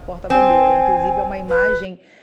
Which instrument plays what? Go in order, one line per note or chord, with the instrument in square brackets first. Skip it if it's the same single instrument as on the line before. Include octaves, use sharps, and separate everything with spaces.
[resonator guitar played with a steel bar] C4 [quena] G#5
[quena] B4